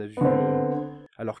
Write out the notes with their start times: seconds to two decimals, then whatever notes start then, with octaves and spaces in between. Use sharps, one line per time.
0.17 B3
0.21 D3
0.25 C4